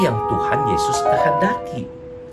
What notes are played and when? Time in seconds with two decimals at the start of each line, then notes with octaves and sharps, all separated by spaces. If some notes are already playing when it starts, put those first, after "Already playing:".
Already playing: A#5 D6
0.10 G#4
0.93 F5 G#5
1.05 D#5 F#5
1.17 B4 D5 F5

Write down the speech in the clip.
yang Tuhan Yesus kehendaki.